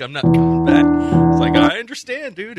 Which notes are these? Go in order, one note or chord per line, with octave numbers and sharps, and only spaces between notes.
E2
D4
E2
D4